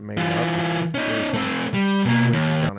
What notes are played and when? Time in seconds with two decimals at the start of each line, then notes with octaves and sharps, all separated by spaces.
0.17 E3 F4
0.95 C#4 D#4
1.34 A3 C4
1.74 G3
2.05 B2 A#3
2.33 D#2